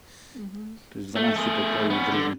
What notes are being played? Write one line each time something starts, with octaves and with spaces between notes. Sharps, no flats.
A3
A3 G#4
B3 C#4
D3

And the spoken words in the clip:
mhm. To jest 12 pokoi w różnych